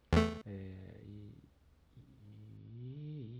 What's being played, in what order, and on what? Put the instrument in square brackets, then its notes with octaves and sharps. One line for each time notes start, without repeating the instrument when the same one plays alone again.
[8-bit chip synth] E2 A3